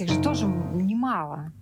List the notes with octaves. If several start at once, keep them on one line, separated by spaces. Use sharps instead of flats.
F#1 D#4 D7